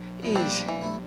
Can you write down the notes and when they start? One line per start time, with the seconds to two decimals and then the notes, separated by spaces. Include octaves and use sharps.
0.22 E2 B2
0.36 G3 A#3 C4 D4
0.68 E3
0.81 A3 E4